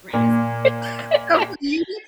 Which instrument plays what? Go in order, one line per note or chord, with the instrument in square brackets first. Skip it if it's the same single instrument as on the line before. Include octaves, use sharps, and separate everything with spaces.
[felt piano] A#2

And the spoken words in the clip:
raisins. So you-